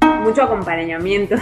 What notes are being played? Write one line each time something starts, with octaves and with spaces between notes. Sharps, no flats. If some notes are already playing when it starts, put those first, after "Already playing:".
D#4